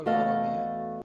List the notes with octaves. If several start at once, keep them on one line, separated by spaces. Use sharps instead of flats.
E2 A3 F#4 A4 D#5 F5